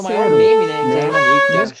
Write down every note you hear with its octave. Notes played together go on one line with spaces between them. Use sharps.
A4
C#5